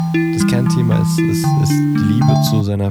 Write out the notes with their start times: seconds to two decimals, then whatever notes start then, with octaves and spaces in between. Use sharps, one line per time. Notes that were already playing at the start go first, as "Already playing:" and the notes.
Already playing: E3 G5
0.14 E4
0.40 G3
0.66 E3
0.92 E3
1.18 E4
1.44 D3 G5
1.70 D4
1.95 A3
2.21 D3 G5
2.28 E5
2.36 G5
2.47 D3